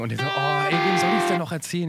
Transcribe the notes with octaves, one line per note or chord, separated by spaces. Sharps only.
G4
F4 G4